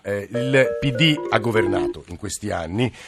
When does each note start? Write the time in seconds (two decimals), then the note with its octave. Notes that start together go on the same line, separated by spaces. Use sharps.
0.34 A#4 D5
0.65 A#4 D5
0.95 C5
1.17 F4
1.25 G4
1.56 F4
1.66 D4
1.76 F4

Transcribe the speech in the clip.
Eh, il PD ha governato in questi anni,